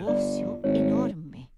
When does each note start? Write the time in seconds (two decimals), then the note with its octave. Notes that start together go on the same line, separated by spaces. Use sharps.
0.07 G1 D5
0.64 G#1 C#5